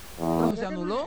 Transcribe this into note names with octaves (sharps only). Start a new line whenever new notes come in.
E2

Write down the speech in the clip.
pero se anuló.